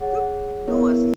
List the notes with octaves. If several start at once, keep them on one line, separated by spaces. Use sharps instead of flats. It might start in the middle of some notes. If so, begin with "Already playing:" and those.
Already playing: G#4 C#5 F#5
B3 E4 A#4 C#5